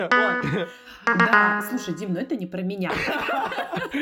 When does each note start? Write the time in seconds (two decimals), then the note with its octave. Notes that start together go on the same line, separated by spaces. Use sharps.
0.12 B3
1.07 A#3
1.20 A#3
1.33 G#3